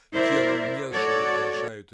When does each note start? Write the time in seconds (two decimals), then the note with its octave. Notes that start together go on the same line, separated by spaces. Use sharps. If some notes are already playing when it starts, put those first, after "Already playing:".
0.13 E4 A#4 C5 D5 E5
0.92 F#4 A4 C#5 D5